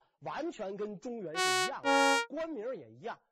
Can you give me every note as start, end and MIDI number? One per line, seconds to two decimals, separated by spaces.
1.36 1.66 66
1.85 2.13 61
1.85 2.21 70